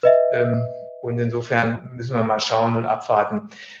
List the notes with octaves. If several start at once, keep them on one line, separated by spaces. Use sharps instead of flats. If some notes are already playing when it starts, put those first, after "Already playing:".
B4 D#5 E5